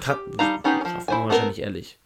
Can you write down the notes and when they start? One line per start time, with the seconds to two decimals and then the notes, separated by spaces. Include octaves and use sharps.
0.10 G4
0.39 G3 D#4 F5 A5 A#5
0.64 B3 C#4 D#4 G4 G#4
0.81 F3 C#4
1.08 E4 C5 G#5
1.30 A3 B3 C4 F#4 A#4